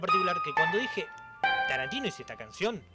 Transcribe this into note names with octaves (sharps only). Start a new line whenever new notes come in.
D#6
A5
G5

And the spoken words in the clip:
particular que cuando dije Tarantino hizo esta canción,